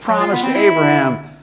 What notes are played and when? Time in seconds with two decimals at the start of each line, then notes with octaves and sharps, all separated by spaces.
0.08 F#3
0.20 F4
0.31 B3
0.43 C4
0.55 E4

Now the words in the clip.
promise to Abraham